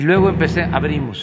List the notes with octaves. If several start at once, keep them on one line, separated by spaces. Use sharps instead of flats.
D#2 A2 E3 F#3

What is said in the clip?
luego empecé, abrimos,